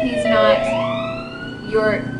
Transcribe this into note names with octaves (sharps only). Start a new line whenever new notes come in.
E5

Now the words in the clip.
He's not your